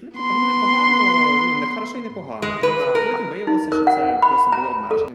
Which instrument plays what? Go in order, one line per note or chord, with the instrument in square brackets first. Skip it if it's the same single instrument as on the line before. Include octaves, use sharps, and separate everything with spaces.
[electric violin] B3 C6
[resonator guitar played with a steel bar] G#3
B4
A#4
[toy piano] D#4
A#4
F#5
B5
A#5
A4